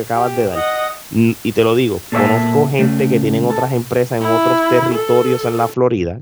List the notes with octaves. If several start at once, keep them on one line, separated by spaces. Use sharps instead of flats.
G4
D#5 F#5
A#2 A4 C#5 E5
C#3 A3
A4
E4
A4